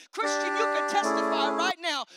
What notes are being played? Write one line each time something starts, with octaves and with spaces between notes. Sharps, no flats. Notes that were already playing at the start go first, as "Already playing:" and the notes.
D4 G4 D5
A3 C#4 E4 G#4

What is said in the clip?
Christian, you could testify right now.